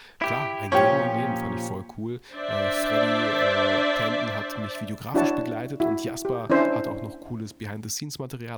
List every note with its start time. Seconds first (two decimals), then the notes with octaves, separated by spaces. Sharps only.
0.22 E4 G4
0.72 A#2 F3 C#4 G4 C#5
2.33 D4 C5 D5 E5 A5
5.14 D4 E4 F#4 C#5 F#5 A5
5.80 E4 F#4
6.25 G4
6.50 C#4 D4 E4 C5 E5